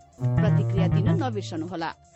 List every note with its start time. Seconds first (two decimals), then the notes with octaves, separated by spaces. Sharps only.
0.19 B2
0.38 E3
0.48 A#2 D#3
0.78 A2 E3
0.92 D#3
1.07 E3